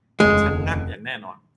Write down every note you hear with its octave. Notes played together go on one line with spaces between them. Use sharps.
F1 D#2 C#3 G#3